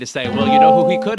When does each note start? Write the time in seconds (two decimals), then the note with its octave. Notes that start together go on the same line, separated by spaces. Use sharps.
0.25 B3
0.33 A3
0.41 C4